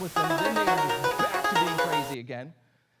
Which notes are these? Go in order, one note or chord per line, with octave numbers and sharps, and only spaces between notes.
G#4
F#4
E4
D#4
D#3 C#4
D#4
F#3 F#4
A#4
D#3 A#4
B4
G#3
G#4
C#3 F#4
G#4
E3 A#4
G#4
C#3 B4
A#4